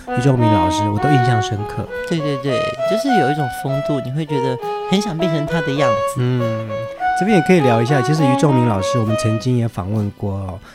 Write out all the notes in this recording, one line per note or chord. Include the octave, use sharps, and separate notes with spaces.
B3
D#4
F#4
G#4
B4
C#5
D#5
E5
F#5
F#5
E5
A#4
G#4
E4
B4
C#5
C#5
C#5
F#5
F#5
G#4
F#4
C#4
D#4
C#5
D#5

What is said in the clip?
于仲明老师，我都印象深刻。对对对，就是有一种风度，你会觉得很想变成他的样子，嗯。这边也可以聊一下，其实于仲明老师，我们曾经也访问过哦，